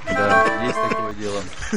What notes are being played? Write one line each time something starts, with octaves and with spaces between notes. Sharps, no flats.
E5
C4 G5
A3 G5
E4 D5
A3
A3 C6
A3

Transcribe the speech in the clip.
Да, есть такое дело.